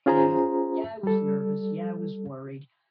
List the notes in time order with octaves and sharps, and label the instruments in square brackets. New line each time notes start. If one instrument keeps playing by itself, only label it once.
[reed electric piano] C#4 F4 G#4 C5 A#5
G3 A4